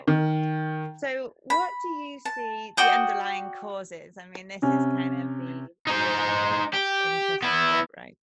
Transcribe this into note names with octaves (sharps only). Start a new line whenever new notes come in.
D#3
B5
A5
F#4 D5 G5 D#6
C3 C#4
D#4 C5
G4
B3 E4